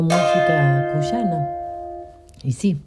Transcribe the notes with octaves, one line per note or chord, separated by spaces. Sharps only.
D#4 F4 C5